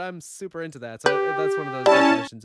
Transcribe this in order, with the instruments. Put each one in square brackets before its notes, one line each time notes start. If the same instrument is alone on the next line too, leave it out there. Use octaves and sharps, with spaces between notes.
[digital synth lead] G4 [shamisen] B4
[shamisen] G3 [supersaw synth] C#4 A5 [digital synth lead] E4